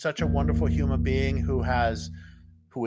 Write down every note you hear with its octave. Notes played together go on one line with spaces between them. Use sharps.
B1 F2 E3 A#3